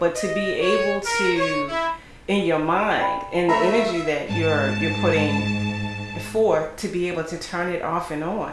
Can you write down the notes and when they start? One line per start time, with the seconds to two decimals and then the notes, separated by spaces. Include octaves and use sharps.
0.14 D#5
0.60 C#5
1.04 A#4
1.36 C#5
1.68 E4
2.99 D5 G5 B5
3.49 E3 A3 E5 A#5 B5
4.28 G#2 A5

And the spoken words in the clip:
But to be able to in your mind and the energy that you're you're putting forth to be able to turn it off and on.